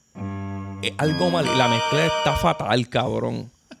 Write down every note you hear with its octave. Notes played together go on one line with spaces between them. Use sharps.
G2
F2 G#6
A#4 D#5 A#5 D6 F#6 G6